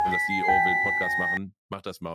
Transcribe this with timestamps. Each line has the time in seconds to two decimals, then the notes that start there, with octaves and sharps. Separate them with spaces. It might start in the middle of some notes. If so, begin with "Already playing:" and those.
Already playing: G#5
0.12 B6
0.30 C7
0.43 C7
0.48 G5 B6
1.03 A#6